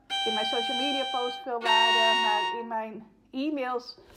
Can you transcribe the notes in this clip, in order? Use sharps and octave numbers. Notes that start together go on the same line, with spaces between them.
G5
F#4 A#5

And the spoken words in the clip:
in mijn social media posts veel waarde. Maar in mijn e-mails